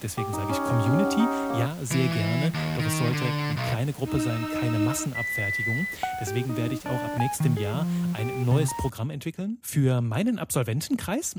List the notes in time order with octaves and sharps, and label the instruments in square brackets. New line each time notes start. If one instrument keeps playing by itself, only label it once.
[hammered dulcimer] G4
D#4
C#4
D#5
C#4
F#5
D#4
A#3
[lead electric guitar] E3
E3
D#2
D#3
D3
B1
[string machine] D#4 E6
[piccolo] B6
[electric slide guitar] F#5
G4
D#4
D4
G#5
D#3
G#4
F3
G4
C3
A#5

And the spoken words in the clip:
Deswegen sage ich Community, ja, sehr gerne. Doch es sollte eine kleine Gruppe sein, keine Massenabfertigung. Deswegen werde ich auch ab nächstem Jahr ein neues Programm entwickeln entwickeln für meinen Absolventenkreis.